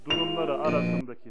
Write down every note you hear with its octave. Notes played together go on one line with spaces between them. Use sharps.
G#3 F4 F7
A#1 G#2 B2 D#3 F3